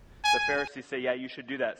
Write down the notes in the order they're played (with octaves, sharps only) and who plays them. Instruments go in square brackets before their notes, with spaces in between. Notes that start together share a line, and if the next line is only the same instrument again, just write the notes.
[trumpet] G#5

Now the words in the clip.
The Pharisees say, yeah, you should do that.